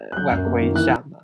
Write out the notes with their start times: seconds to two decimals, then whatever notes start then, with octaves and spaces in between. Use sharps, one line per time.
0.12 F#6
0.17 F#3 G6
0.31 F#2
0.46 A#3
0.61 D#3
0.75 E3 F#6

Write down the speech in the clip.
挽回一下吗？